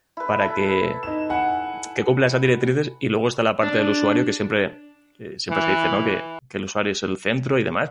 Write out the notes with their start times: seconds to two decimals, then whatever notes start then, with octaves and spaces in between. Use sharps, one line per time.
0.17 E4 B4
0.40 E4 A4
1.03 D#4 E7
1.30 F#5 G#5
3.63 D4
5.51 E3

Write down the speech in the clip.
para que, que cumpla esas directrices. Y luego está la parte del usuario, que siempre, que siempre se dice, ¿no? Que, que, el usuario es el centro y demás.